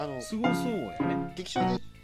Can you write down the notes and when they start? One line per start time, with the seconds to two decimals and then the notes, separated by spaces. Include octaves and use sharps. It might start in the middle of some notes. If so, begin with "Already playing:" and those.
Already playing: D#5
0.44 C#3 F3 F5
1.00 C#3 F3
1.56 B2 F#3 F#5